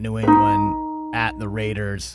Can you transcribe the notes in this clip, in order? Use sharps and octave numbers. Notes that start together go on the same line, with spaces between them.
D#4 B4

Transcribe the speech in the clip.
New England, at the Raiders,